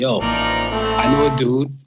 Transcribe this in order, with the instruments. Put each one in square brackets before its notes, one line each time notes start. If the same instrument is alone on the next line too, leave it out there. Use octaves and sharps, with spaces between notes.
[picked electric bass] A1 A#3 [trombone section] E3 F3 [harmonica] D#4 A#4 D5
[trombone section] A3 [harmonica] C4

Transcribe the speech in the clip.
yo, I know a dude.